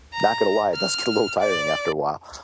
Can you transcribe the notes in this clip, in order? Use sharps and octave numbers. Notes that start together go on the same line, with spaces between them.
A#5
F6
D5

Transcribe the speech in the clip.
not gonna lie, it does get a little tiring after a while.